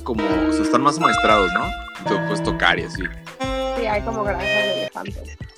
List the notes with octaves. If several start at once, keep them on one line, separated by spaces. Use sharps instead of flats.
D#4 E4 A#4
F5 E6
E3 E4 D5 A#5 G#6
C4
C3
D#5